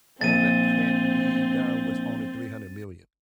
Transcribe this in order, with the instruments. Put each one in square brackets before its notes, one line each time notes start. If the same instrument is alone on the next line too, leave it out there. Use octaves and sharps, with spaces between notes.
[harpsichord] A#1 [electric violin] C4 [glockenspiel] A6 D#7